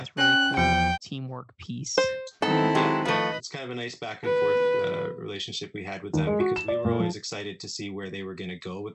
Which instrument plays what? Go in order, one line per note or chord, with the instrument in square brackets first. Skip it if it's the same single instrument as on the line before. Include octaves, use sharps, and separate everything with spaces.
[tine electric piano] C#4 G5 [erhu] F#6
[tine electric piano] E2 F3 C#7 [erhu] G5
[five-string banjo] C5
[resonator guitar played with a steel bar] G#2 B3 [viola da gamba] D#3 C4 E4 [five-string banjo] A4
[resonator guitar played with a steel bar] F#3 G#3 G4
[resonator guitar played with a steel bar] F3 A3 [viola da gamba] B4 D#5
[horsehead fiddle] B4
[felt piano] D#2
G#3
F#4
E7
D5
A#2
F3